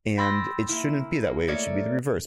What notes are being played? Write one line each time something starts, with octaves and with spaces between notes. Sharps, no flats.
G5 B5 C6 E6 A6 A#6
A#3 E4
A#3
A3 A#3 C#5 D5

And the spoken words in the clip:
And it shouldn't be that way. It should be the reverse.